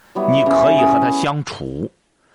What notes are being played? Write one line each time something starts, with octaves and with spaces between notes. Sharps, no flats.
F#3 G3 B3 E4
C#3 E3 A#3 C#4
B3 G#4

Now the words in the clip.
你可以和他相处。